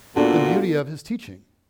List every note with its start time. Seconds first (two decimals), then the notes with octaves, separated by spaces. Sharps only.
0.16 A#2 B3 D4 F4 F#4 A4 F#5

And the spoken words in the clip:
the beauty of his teaching.